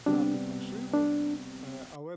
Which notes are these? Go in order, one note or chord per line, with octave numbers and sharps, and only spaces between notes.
C3 G3 B3 D4
D4